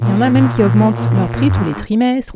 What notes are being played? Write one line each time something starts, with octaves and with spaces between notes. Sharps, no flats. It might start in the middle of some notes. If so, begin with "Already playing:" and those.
Already playing: A#2
A#2
F#2
G#2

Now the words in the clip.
il y en a même qui augmentent leur prix tous les trimestres